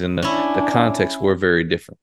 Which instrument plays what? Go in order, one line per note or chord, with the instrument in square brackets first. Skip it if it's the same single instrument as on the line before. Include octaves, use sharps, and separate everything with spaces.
[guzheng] C#4 E4 [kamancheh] D4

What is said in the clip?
and the the context were very different.